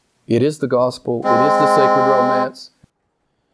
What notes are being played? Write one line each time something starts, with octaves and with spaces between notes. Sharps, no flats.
G#3 C4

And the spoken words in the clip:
It is the gospel, it is the sacred romance,